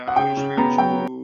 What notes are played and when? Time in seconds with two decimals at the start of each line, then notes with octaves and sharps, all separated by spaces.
0.08 F#5
0.16 C#3 G5
0.37 C#3
0.57 B3 A#5
0.78 F#3 G5